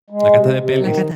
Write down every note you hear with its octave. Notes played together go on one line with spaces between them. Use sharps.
G#3
C3
C3
D#3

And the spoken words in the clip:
La cata de pelis. La cata